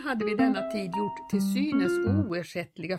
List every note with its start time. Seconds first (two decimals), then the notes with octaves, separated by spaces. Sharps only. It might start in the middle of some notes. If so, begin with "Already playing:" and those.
0.21 G#4
0.39 C4
0.57 E5
0.94 A#5
1.33 G3
1.72 C#4
1.85 F4
2.07 G2